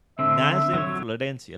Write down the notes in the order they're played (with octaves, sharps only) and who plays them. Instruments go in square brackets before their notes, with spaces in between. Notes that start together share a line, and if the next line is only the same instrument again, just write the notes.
[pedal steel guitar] D3 C4 [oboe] E5
[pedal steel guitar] F#3 C#5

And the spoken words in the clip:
nace en Florencia.